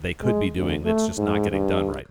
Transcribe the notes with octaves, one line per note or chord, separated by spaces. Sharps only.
G#3
D2
A3
G#2
G2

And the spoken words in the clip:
they could be doing that's just not getting done right